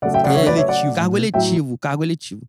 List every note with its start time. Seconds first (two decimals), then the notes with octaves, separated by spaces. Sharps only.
0.02 C#3 F#3 A3 D5 F#5
0.14 E5 G5
0.24 D5 F#5
0.35 C#5 E5
0.46 B4 D5
0.57 C#5 E5
0.68 D5 F#5
1.34 A2 F#3 A3 E5 G5